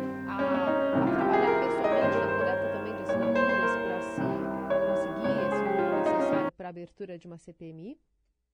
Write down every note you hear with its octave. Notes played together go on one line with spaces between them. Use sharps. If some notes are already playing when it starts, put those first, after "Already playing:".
Already playing: G2 D#3 C4
C#4
C#4
D#4
C2 C3 D#3
F4
G4
G#4
A#4
D#5
C#5
G2 D#3 C5
A#4
C5
C#5
C2 C#5
A#2
C#5
C5
C5
A#4
C2 C3 D#3
C#5
C#2 C#3 C#5
C5
G#4
G4
F4
D#4
D#4
C#4
D#3 C#4